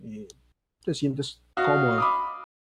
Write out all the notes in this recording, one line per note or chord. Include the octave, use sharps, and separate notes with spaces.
F#4 C#5 D#5 F5
B5 D6 D#6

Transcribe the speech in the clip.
eh, te sientes cómodo.